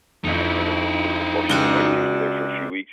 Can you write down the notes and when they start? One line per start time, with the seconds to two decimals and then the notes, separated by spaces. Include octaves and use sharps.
0.24 F2 D#4 E4
1.49 C#2 D4 F#4 G#4